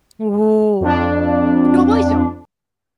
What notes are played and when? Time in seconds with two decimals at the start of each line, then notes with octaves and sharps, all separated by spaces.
0.80 F2 D4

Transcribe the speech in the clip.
おお。やばいじゃん。